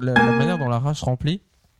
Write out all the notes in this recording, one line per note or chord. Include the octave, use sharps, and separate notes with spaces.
A#3 G#5 G#6